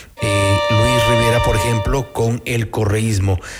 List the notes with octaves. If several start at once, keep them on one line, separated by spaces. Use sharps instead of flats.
D5 A#5